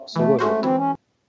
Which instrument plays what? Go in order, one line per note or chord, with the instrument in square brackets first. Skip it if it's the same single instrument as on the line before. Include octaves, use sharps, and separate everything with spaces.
[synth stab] E3 [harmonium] A3
[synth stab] G#3 C#4 F#4 C5 [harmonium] A3
[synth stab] E3 [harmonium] C4
[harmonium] C#4